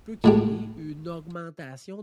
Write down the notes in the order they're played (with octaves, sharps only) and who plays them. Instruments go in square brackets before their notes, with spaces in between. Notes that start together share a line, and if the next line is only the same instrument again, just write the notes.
[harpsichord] A2 G#3 G4